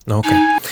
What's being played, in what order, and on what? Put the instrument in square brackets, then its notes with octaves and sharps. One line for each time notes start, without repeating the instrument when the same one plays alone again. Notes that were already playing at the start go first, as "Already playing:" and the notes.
[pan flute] D#4 [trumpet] G#5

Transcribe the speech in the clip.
No okej.